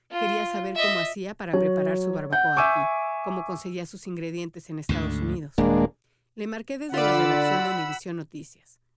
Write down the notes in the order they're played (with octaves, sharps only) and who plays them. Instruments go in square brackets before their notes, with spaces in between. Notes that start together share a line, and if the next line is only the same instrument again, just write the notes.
[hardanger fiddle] F4
D#5 E5
[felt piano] F#3 [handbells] C#5
[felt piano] F#5 [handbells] G6
[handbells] E5 G#5 C#6 [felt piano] D6 E6
[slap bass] D2 G#2 D3
[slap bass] D#1 [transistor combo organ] G#3 A#3 D4
[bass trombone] D3 [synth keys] F4 D5 [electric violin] F#5 [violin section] B5 E6